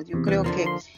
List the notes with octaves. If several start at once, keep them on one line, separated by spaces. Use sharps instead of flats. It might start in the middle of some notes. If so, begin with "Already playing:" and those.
E2 C3
E3
D3 F3 A#3
C6